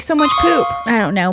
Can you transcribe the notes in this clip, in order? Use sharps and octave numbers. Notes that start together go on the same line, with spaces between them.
D#6
C6
C#6
F5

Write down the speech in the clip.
so much poop? I don't know.